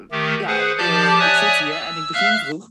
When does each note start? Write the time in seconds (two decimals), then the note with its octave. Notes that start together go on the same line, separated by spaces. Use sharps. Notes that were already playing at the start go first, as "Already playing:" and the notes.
0.11 D#3 A3 G4
0.47 G#4 B4 C5 F#5
0.78 F3 G4 D5 A5 D6 G6
1.19 C#5 D5 E5 G#5 D#6 F#6
1.71 E6
2.14 E5 F5 F6 F#6